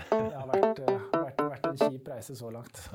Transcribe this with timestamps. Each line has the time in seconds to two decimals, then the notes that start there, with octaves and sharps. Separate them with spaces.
0.12 A3
0.53 G3
0.63 A3
0.88 G3
1.13 E3
1.39 D3
1.64 E3
1.81 A3 D4